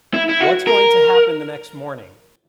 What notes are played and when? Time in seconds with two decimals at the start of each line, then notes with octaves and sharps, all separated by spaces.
0.14 E4
0.29 E4
0.41 F#4
0.67 A#4